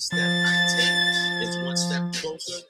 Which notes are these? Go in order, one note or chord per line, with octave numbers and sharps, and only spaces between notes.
F3 A6